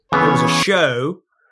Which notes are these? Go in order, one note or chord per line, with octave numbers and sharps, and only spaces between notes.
C#3 E3 B3 C#5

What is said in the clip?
there was a show